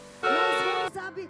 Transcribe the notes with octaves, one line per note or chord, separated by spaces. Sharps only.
F#4 A4 A#4 C#5 F#5 A5 E6 F6